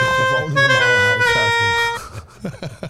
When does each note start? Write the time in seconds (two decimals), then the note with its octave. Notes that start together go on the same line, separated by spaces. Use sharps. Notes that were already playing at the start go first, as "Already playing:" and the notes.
Already playing: C5
0.56 C#5
0.69 C5
0.80 B4
1.19 B4
1.27 A#4